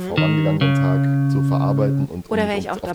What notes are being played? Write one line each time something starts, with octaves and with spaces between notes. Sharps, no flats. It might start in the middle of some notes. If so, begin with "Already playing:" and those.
D#3
C#3